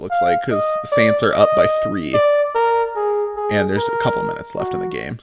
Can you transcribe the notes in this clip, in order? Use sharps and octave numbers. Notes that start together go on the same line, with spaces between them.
F5
D#5
D5
D#5
D5
A#4
G#4
G#4
A#4
F#4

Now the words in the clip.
looks like, because the Saints are up by three. and there's a couple minutes left in the game.